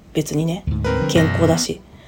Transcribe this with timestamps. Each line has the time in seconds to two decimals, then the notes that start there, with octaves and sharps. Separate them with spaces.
0.67 D2 G#2
0.84 C4 A#4 B4
1.01 D3 F3 G3
1.15 A1 F#2 B2 A#6
1.52 B3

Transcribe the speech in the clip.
別にね。健康だし。